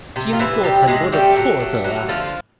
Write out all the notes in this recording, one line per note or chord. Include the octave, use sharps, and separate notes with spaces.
C3
F4
C3 E3 E4
C3 G3 G4
C3 G#3 G#4
G3 A3 G4
F#3
A3
F#3
D3 F3 F4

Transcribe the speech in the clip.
经过很多的挫折啊，